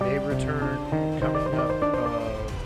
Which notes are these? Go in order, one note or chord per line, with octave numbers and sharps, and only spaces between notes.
G3 D5
C3
D4
D#3
D#3 C5
D5
C5
D#3
D5
C5
D4 D5
C5
D5